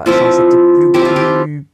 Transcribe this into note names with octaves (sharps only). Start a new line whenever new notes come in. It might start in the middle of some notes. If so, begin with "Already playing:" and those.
F3 C4 E4 F4
F3 C4 E4 G4
F4
G4